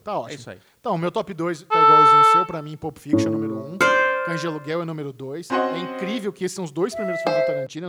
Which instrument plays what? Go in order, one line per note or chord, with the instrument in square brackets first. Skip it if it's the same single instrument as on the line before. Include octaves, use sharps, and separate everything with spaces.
[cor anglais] A4
[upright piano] A2
[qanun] C5 D5 [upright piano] F6
[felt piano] C4 C#4 F#4 C5 D#5 F#5
[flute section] E5
[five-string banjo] C5